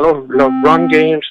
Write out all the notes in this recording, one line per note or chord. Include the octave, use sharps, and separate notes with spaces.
C4